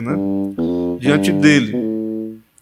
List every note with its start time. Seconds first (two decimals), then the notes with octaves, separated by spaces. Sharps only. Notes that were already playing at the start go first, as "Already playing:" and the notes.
0.08 G2
0.58 E2
0.67 F2
1.05 G2
1.73 B2
1.81 A2